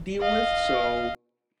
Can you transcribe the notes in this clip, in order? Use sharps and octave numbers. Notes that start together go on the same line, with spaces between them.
D#5 F5